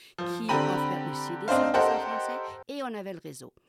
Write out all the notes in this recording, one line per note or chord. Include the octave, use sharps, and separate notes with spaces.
F3
D3 C4 G4 A#5 B5 D#7
C4 D4 D#4 C5 F5
G4 A4 A#4 C5 D#5 F#5